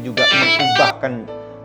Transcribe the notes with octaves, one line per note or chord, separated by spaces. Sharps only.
D5
G3
E4
F#5
G4